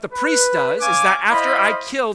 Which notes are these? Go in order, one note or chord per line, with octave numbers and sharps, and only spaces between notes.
B4
C#4 F5 G#5 C#6 D6
E4 C5 D#5 F5 B5